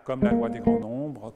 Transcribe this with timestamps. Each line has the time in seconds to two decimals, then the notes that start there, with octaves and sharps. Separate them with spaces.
0.22 G#3
0.31 A#3
0.67 A#3